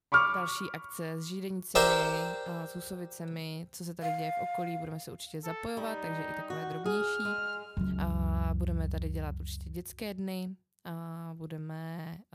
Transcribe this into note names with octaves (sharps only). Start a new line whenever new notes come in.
B5 C#6 D6 F6
G4 A#4 C5 D5 E5 G5
F5
A4
G3 D#4
F#4
G#4 F6
G#3
C#2 F#2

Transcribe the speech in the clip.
další akce s žídenicemi, a s úsovicemi, co se tady děje v okolí, budeme se určitě zapojovat, takže i takové drobnější. A budeme tady dělat určitě dětské dny, a budeme